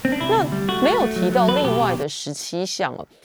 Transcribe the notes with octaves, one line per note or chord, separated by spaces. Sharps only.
C4
D4
C3 E4
D2
G3
A3 F#4
A3
A3
F#3
F#3
E2 B4
A4
B2 G4
B2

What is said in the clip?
那没有提到另外的十七项了。